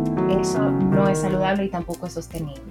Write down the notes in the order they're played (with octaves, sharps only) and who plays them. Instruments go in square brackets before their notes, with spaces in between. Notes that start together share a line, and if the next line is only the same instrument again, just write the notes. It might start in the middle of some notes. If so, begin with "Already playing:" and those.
Already playing: [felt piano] D#3 B3 E4 [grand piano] A3
[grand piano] F#3
C#3
D#3